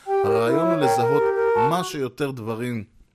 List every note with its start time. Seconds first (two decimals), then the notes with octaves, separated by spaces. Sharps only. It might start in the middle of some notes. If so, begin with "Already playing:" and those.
0.06 G4 G5
0.26 A#4
0.44 E4
0.62 C#5
0.81 A#4 G5
0.99 A#4
1.18 G4
1.36 A#4
1.54 F#4 A5
1.73 F#4